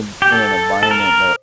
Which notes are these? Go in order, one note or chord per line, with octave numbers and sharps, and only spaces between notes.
G4
A4
A4
A#4